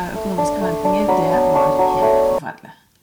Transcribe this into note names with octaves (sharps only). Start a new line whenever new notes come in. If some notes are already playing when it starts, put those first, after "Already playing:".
A3
D4
A3
D4
F#3 B5
B3
D4 C#6
F#3
A3